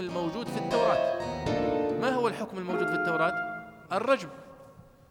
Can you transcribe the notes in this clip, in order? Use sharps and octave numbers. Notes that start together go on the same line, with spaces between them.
G3 C#4 D#4
C#3 E3 G3 B3 C4
E4 F4 C5 C#5 D#5 E5
D#2 B3 A#5
A3 A#3 D4 D#4 F4 A4
C#3
A3 D#4 F#4 G#4 F5